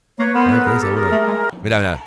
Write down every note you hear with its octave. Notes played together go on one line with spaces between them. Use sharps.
A#3 B4 C#5
B3 A#4 C5
A4 B4
G#4 A#4
G4 A4
G#4 A#4
A3
G#3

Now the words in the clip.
A ver, tenés algunos. Mira, mira.